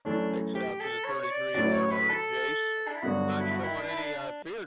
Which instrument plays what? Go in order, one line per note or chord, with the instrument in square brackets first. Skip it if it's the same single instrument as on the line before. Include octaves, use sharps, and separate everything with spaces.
[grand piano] F#2 E3 A3 C#4 [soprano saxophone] D4
[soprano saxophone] G4
A4
C#5
C#5
D5
[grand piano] A2 F#3 C#4 F#4 [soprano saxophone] D5
[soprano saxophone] C#5
B4
A4
D4
E4
[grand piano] G2 D3 F#3 B3 [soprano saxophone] F#4
[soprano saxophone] E4
F#4
E4
D4
E4
D4
D4